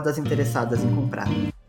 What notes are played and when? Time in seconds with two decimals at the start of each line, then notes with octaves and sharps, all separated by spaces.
0.25 A#2 G3 A#3
0.75 A#2 G3 D4
1.25 G2 D#3 A#3 D4